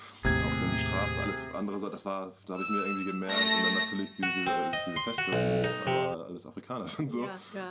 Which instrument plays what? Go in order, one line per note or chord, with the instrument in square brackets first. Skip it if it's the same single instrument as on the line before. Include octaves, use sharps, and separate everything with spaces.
[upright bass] D#2 A2 [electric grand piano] C3 G#6 [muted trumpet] G#4
[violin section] E6
A3 A#6
[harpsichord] F#4
C4
D#5
C6
F#4
B1
D#4
C3